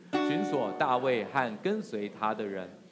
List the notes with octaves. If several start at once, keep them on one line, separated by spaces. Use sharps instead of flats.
D4 F#4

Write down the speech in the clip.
寻索大卫和跟随他的人。